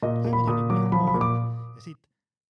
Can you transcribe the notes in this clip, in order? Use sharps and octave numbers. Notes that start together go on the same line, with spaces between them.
A#2 D#5
A#2
B5
A#2 D#6
F#3 D6
F3 B5
B5
A#2
D6